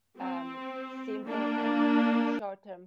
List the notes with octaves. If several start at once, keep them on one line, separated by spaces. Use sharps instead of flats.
C4
A#3 D4